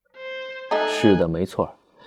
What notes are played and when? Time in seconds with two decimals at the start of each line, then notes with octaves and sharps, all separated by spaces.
0.17 C5
0.71 A3 D#4 G#5 F#6